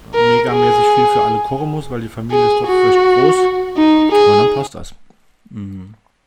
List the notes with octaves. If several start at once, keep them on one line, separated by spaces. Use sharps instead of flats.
A#4
G#4
G#4
F#4
D#4
G#4